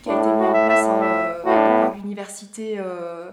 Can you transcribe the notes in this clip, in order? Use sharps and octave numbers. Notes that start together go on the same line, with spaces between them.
A2 D4
E4
F#4
E5
E5
E5
A2 F#4
D4
B3
B3